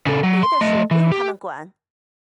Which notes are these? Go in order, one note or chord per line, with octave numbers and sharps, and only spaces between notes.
C#3 A4
F#3
C6
A3 D#5
E3
G4